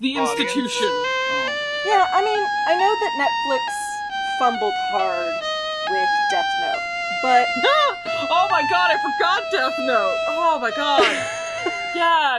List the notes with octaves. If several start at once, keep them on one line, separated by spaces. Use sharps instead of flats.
A#4
B4
B4
C5
D5
F#5
G#5
A#5
A#5
G#5
G5
F#5
E5
D#5
G#5
G5
F5
E5
A5
G#5
E5
D#5
E5
F5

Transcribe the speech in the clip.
the Audience. institution. oh. Yeah, I mean, I know that Netflix fumbled hard with Death Note, but oh my god, I forgot Death Note. Oh my god. yeah,